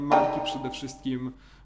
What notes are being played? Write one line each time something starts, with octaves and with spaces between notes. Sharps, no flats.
D4 D#4 G5